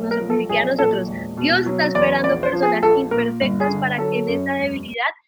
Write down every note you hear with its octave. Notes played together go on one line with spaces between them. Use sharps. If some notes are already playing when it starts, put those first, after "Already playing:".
Already playing: B1
A#4
F3
A4
B1 G#4
A#2 A4
E1
B2
F#3
E2 D5
A#1 D5
C5
F3
G#4
A#1 A4
A#2 A#4
G1
G#4
D3
F#3 A4
F#2
E1